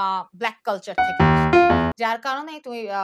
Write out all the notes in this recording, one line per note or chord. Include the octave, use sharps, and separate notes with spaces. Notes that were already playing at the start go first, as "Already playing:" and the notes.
F#5
D#2
F4
E2